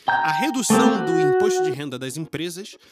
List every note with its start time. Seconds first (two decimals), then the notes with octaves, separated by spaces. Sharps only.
0.08 G5 A#5 G6
0.70 A3 A#3 C4 G4
0.95 F#4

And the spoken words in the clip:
a redução do imposto de renda das empresas,